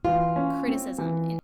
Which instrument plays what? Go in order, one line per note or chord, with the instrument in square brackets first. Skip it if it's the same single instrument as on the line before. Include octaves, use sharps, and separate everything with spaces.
[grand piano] E3 [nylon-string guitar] F4
[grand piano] C#4
C4
E3